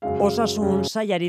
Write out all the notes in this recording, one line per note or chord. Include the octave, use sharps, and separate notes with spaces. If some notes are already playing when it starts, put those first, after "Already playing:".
F#2 C#3 G#3 F5
F#2 C#3 G#3